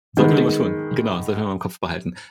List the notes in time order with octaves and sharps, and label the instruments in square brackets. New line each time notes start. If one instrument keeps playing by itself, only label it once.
[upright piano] D#3 G#3 B3